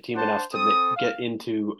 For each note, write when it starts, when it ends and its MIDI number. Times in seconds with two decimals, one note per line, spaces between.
0.15 0.43 62
0.15 0.43 72
0.15 0.43 78
0.15 0.43 81
0.54 0.94 60
0.54 0.94 69
0.54 0.94 87
0.96 1.17 77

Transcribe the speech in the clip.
team enough to get into